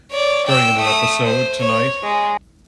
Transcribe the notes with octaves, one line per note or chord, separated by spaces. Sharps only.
C#5 D5
G5 E6
A3 D#6
C5
C#5
G#3